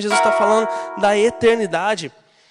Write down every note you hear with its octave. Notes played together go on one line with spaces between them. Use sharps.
E4 F#4 A#4 B4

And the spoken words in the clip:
Jesus está falando da eternidade.